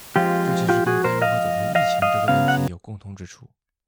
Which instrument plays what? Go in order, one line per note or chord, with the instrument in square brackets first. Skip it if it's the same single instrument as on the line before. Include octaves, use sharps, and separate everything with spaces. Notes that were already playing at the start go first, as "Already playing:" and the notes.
[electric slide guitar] F3 G#3 C4 F4 G4
F4 G4
F#4 G#4
A#4 C5
D#5 F5
D#5 F5
D#5 F5
C#3 F#3 B3 F5
F#5